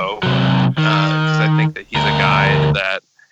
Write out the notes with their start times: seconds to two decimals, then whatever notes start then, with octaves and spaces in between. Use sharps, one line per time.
0.23 C3 F#3
0.78 D#3
1.96 D2 A#4